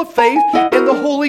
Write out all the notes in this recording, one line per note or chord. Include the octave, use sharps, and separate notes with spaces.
A#5
G#5
E4 D#5 F#5
E4 F#4 A#4 C5
D4 A#4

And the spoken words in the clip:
of faith and the Holy